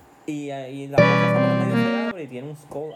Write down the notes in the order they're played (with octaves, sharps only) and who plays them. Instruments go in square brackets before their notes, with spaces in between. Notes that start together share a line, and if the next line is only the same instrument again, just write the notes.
[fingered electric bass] B2 E3 G3 [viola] C#4 B4 [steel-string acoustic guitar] D5
[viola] C4
A#3